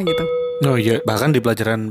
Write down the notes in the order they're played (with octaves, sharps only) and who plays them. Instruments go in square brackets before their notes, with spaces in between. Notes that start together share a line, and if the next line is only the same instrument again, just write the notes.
[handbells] B4